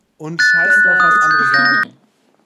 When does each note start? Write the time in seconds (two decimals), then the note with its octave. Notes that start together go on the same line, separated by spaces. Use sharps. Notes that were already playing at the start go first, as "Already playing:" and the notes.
0.39 F#6 A6
0.70 F#6
1.00 D#6
1.31 G6
1.54 G6 A#6
1.65 A#6